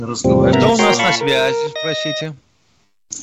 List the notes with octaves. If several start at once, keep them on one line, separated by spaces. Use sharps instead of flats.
E2 A2 C3 F3 G3 C4
G#2 C3 B3 A#4 E5 A#5
F#4 A#4 C#5 G5 A#5 C6
F5 A5 B5 C#6
A#4
D#5 A#6